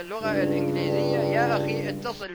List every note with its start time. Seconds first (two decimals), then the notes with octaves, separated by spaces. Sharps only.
0.21 C#2 G2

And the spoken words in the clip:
اللغة الإنجليزية؟ يا أخي اتصل